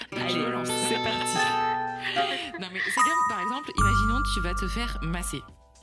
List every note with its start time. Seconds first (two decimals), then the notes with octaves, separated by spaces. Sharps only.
0.12 B2 G3
0.70 A4
1.35 G#4 G5 A5
2.16 G4 G#4 F5
2.97 B5 D#6 A#6
3.78 G1 D6 F6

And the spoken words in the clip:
je me lance. c'est parti. non, mais c'est comme, par exemple, imaginons, tu vas te faire masser